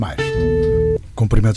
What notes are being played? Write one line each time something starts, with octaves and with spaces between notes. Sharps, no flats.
C#3 A4
A#1 D#2 B3
A#1 D#2